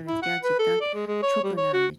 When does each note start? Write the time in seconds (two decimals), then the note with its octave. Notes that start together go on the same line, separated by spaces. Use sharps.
0.07 E4
0.22 F#5
0.43 B4
0.59 A4
0.81 D5
0.94 G#3
1.07 G#3
1.22 C#5
1.44 G3
1.57 C#5
1.73 F#4